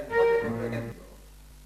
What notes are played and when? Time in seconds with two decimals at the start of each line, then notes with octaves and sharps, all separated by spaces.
0.10 A#4
0.46 A#2